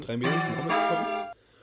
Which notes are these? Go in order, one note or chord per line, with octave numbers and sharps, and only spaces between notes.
D#3 F#4 D5
G#3 D#4 G4 F5